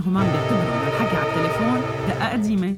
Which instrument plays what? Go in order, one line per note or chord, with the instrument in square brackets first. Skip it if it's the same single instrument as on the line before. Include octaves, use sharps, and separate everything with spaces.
[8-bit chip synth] A2 C3 A4 [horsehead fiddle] A#4 D#5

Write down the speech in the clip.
همان بيعتبروا أنه الحكي على التليفون دقة قديمة.